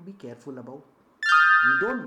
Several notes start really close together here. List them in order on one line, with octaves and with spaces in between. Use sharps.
A6 F6 G6 D#6